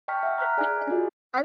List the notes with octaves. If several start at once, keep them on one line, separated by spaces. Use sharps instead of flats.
D#5 G5 A5 C#6 F6 B6
E5 F#5
A#5 F6 F#6 B6
G#4 D5 G#5
F4 F#4 G#4 D#5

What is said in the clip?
I